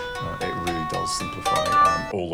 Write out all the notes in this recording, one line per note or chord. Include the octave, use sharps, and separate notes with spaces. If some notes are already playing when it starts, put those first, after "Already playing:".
Already playing: B4
F#4
F#4
F#4
F#4
D4
G4 D5
D#5
D5
D4
E5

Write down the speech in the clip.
Uh, it really does simplify um, all